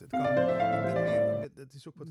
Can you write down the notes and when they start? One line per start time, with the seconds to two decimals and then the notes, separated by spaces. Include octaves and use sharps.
0.13 C3 F5
0.24 D5
0.36 F3 C5
0.48 E5
0.60 A2 F5
0.72 E5
0.84 G3 C5
0.96 D5
1.08 A2 D5